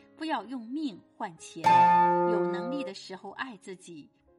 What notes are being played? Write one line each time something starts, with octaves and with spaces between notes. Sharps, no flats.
F3 A5